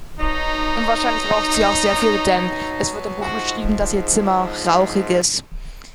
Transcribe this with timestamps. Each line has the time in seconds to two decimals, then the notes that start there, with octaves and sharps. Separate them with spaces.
0.19 B2 F#3 D#4
3.21 G#2 F3 G#3 F#4